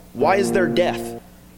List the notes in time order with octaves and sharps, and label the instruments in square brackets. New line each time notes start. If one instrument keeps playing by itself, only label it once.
[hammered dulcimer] A#2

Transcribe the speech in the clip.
why is there death?